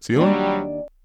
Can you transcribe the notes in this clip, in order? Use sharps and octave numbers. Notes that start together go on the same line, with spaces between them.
D#2 F#3 G3 D4